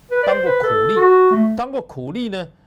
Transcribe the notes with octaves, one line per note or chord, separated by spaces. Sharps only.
B4
D5
C5
B4
A4
F#4
A3